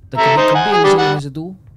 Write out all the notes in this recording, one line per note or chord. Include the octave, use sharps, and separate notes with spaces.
A4 E5 A#5
D#4 C5
F#5 G#5
G#4
G3 D4 G4
G3 F#5